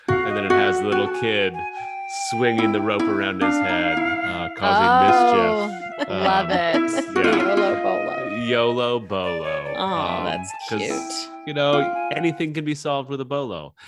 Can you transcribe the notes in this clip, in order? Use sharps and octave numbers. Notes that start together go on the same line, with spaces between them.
F#4 F5
D#5
F5
F#4 E5
F#5
F#4 G5
A5
G#5
G#5
G5
E4
E4
D4 F5
D#4
E4
F4 F5
F#5
F5
E5
E4
F#4
F4
E4
F4 F5
E5
F4 D#5
D5
C#5
D5
D5
E5
G5
G#5
A5
G5
G#5
E4 G5
G5
F4 G5
G#5
F#5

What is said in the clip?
and then it has a little kid swinging the rope around his head, uh, causing oh, mischief. love Um, it. Yeah. YOLO bolo. YOLO bolo. Oh, Um, that's cute. You know, anything can be solved with a bolo.